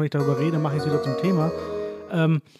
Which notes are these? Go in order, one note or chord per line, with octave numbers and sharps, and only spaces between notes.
A#3 B4
C#4
E3
F#2
F#5
A#3 E5
C#4 D#5
D#3 C#5
E2 D#4
G#3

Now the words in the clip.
wenn ich darüber rede, mache ich es wieder zum Thema. Ähm,